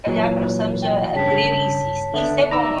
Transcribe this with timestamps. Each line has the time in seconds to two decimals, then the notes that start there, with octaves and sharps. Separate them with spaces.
0.07 A#2 E3 F#3
0.82 G5
1.15 G2 C#3 C#5 A5 B6
2.14 D3 B3 D4 E5
2.51 D#4 D5 A#5 D6 E6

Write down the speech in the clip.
calhar, começamos a, a querer isso. isso. Isso é bom, não